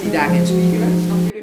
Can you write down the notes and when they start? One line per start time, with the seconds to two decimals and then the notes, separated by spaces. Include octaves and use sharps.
0.05 G#3
0.28 F3
0.50 F#4
0.72 D#4
0.94 F3